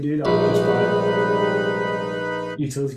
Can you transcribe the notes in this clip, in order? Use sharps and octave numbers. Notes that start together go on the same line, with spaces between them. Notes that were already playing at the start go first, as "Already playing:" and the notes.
A#1 C3 G3 G#3 D#4 B4 B5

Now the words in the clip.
do that just by utility